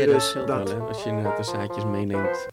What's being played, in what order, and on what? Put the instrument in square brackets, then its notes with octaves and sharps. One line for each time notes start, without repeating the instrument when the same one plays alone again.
[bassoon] C#4 [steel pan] A4
[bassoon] C#4
D4
A#3
A3
G3
G#3
[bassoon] G#3 [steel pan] A#4
[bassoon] F3
F3
[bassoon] E3 [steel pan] B4
[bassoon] F3 [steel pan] C5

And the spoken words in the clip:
ja, dat scheelt dat... wel, hè? Als je inderdaad de zaadjes meeneemt